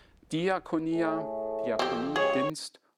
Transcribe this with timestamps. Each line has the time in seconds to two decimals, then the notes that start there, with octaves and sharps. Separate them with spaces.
0.93 A2 A3 G#4
1.79 F2 C4 G4
2.16 C#2 F#3 G4 G#4 C#5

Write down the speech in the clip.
Diakonia, Diakonie, Dienst